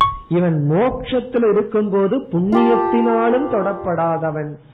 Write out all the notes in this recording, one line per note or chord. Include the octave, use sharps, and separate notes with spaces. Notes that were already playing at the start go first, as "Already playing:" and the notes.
C#6
F4 G4 A5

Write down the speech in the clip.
இவன் மோட்சத்தில் இருக்கும்போது புண்ணியத்தினாலும் தொடப்படாதவன்